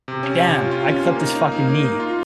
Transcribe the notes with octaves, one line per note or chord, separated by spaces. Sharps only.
C3
C#4
C3
F4
F4
C#4
A#3
D#4
D#4
A#3
A#3
D#4
F4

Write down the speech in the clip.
Damn, I clipped his fucking knee.